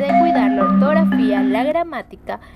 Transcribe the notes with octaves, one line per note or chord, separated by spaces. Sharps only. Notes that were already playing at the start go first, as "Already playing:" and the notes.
Already playing: G3
C4 F5
C4
G3
G3
C4
C4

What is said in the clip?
de cuidar la ortografía, la gramática,